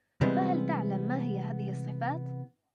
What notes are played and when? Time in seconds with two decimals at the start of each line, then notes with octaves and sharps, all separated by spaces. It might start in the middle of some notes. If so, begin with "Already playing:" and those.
0.21 C3 E3 G3 G#3 B3 C4